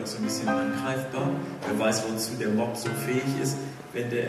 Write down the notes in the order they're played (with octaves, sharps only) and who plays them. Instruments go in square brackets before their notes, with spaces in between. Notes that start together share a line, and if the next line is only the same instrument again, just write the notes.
[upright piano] C4 E4
F#2 C5 E5 G5 D#6 G6
F#2 F3 G3
F#2
[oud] C#3